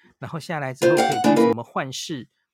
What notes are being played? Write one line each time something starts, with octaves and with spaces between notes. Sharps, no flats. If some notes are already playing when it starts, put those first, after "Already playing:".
F4 C5
G4 F5 F#5
F#5
D3 E3 A3 D4 G#4
C#3 E3 A#3 B4